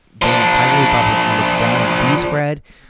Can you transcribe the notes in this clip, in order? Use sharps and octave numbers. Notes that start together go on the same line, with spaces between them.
F3 D4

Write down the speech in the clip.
Daniel Tiger who pops and looks down and sees Fred,